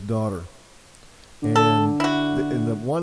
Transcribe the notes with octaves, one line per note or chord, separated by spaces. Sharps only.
D3
A4
E4 F#4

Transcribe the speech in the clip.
daughter, and the, in the one